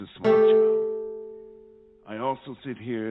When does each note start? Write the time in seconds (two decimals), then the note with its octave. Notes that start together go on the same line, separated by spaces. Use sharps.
0.24 A3 G4